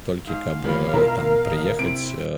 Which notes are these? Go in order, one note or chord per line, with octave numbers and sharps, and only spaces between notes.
G#2 F5
D3 E3 F3 A3
B2 E3 E4 F4 A#4
D1 D#5
C3 C4 E4 D7